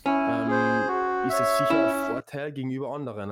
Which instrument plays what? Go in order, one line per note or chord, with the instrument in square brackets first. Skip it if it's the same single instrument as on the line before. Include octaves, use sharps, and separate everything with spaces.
[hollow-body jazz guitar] C#4 [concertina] E4
[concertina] G#4 C5
F#4
C#5 E5
[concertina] C#4 [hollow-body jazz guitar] E4